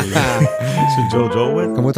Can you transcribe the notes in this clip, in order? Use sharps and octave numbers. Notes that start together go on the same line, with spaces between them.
C5
D#5
A5
A#3
B4
A3
A2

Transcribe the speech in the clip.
של- ג'ורג' אורוול? כמות